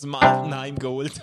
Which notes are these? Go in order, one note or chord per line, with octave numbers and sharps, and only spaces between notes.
C3 G3 D4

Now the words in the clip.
dem Altenheim geholt